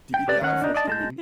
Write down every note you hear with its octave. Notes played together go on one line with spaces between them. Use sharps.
G5
G4 A4 B4 D5 D6
D#3 C#4 F#5
D4 D#4
D5 D#5 A5
G#3 A5 G6